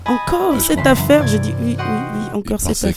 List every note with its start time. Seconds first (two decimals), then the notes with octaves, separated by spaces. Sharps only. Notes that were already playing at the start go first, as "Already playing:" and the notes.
0.06 D#5 G#5 A5 B5
0.51 E4
0.77 C#3 E3 A#3 C6 B6
1.17 G2 C3 D5 G#6
1.78 F#4 D#5 F#5 G5 C6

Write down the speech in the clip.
encore cette affaire, j'ai dit oui, oui, oui, encore cette affaire.